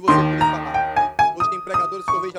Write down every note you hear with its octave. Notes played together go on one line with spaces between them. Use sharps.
D#2 D#3 C6
A#5
G5
G#5
G#5
D#6
D#6
C#6